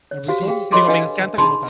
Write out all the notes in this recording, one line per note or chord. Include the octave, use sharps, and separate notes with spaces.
C#5
F#4 G4 C5 F5
G4 G#4 F5 G5
A4 C#5 D#5 B5 C6 D6
D4 B4 D#5 F5 G#5
D4 D#4 G#4 A5 B5 C6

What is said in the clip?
¿A Breeze Sí Hall? Digo, me, hace encanta como tal.